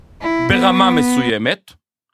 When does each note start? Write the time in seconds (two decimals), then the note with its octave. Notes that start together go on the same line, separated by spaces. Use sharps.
0.21 E4
0.51 B3